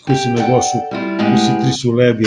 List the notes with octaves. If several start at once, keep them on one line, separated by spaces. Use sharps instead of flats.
G4 G5
A4 D5 F#5 G5
G3 E4 F4
A2 G#3 G4 G#4 B4 F#5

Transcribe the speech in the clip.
com esse negócio, com esse Trisulab